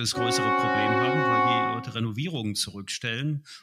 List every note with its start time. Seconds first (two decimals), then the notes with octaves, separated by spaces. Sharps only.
0.15 C4 C#4 F#4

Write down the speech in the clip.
das größere Problem haben, weil die Leute Renovierungen zurückstellen